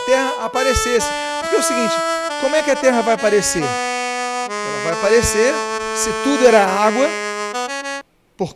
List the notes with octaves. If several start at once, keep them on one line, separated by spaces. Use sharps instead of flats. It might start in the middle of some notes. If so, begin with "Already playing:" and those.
Already playing: B4
A4
D4
E4
D4
D4
E4
D4
C#4
B3
G#3
A3
A3
G#3
B3
C#4
C#4